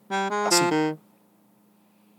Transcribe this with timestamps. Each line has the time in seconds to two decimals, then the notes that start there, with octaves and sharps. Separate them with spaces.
0.11 G3
0.31 G#3
0.51 F3
0.71 D#3